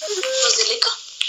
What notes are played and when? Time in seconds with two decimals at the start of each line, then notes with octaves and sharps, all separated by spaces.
0.02 D#5
0.09 G#4
0.16 F#4
0.23 C5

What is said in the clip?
War sehr lecker.